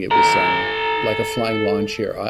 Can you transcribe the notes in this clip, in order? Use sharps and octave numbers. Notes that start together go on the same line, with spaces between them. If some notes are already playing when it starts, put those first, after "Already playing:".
A4 A#5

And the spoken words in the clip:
It was um, like a flying lawn chair.